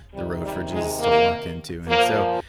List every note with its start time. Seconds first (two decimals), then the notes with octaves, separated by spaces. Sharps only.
0.13 C3 D#3 G3
0.43 G3
0.72 G#3
1.00 A#3
1.87 A#2 F3 A#3